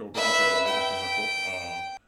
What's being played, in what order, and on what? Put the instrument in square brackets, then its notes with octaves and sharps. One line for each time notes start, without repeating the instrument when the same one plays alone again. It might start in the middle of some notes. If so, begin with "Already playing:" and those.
[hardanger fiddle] B4 E5
G5